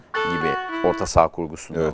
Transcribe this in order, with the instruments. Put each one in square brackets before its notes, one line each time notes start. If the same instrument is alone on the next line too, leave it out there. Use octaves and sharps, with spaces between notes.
[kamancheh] A4 [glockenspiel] C#6 F#6 A6 F#7
[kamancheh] F#4
E4